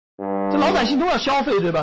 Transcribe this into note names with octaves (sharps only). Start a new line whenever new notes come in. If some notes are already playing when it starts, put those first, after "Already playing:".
G2